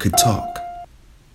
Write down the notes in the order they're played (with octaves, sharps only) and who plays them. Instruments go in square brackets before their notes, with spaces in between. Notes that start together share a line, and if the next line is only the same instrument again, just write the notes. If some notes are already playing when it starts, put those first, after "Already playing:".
[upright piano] F5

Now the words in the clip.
could talk?